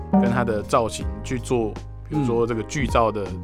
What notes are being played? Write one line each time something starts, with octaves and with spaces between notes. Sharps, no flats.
G3 D5 F#5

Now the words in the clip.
跟他的造型去做。比如说这个剧照的